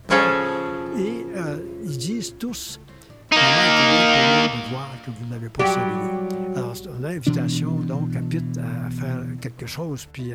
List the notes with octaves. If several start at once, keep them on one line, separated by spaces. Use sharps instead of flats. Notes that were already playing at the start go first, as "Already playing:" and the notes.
C#3 F3 C#4 G#4 A4
A#3 D#4
F#3 G3 G4
B2 E3 D4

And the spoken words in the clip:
père. Et euh, ils disent tous Maman était bien peinée de voir que vous ne l'avez pas salué. Alors, on a l'invitation, donc, à Pitt à faire quelque chose, puis